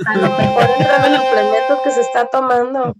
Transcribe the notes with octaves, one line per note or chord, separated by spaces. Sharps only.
C5 G5